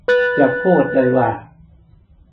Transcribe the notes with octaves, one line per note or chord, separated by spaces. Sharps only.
B4 F#6 A6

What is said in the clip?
จะพูดได้ว่า